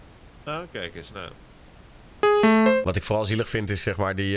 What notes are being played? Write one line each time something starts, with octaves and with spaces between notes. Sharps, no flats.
G#4
A3
C5